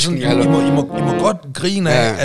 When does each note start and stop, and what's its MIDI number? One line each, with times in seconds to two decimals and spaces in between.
0.24 0.82 42
0.24 0.82 52
0.24 0.82 58
0.24 0.82 59
0.24 0.82 61
0.91 1.25 38
0.91 1.25 45
0.91 1.25 50
0.91 1.25 51
0.91 1.25 53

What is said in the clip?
sådan, eller, I, må, I, må, I må godt grine af, Ja.